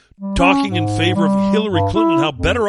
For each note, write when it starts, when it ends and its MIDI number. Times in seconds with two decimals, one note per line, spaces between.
0.21 0.36 55
0.39 0.64 61
0.69 1.15 44
1.15 1.61 55
1.72 1.88 43
1.95 2.22 64
2.36 2.56 41